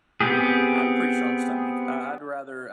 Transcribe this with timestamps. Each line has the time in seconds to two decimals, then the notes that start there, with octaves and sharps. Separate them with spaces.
0.20 B3 C4 G4 G#4